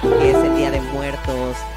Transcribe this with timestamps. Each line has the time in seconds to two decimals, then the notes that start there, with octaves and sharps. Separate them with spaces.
0.03 A#2 A#3 G4
0.12 A#4
0.20 G4
0.34 E4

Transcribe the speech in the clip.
que es el Día de Muertos,